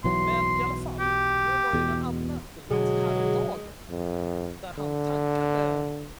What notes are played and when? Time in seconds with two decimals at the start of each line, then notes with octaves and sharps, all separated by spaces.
0.04 B1 E3 F#3 C6
1.00 G4
1.73 E2 B2
2.71 B2 D3 F#3 G#3 G#4
3.90 F2
4.78 D3